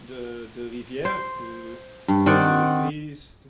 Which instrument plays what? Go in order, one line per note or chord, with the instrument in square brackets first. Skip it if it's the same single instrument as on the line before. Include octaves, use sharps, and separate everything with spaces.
[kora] C5
G2
D#3 C4 D5 F#5